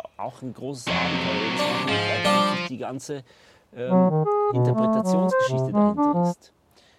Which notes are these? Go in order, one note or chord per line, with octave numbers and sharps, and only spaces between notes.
F2 C3 F#3
D4
G#2 F3
G3 D4 G4
F#3
D#3
G#4
B2
A3
F#3
C5
C3
G#3
D4
F3